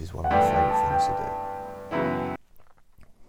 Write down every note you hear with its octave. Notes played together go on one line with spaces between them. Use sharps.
F#5
G2 E3 A3 D4 G5
G5
A5
G5
F#2 C#3 E3 B3 E4